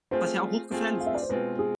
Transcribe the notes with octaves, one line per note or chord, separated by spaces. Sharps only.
A3 C4 F4 G#4 C5
A3 C4 F4 G#4
F5
E5
D5
C5
B2 G#3 C4 F4 B4
G#4